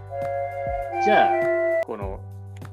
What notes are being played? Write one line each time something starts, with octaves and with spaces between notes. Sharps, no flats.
C#5 F5
C#5
F4 G5
F4 E5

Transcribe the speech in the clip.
じゃあ、この、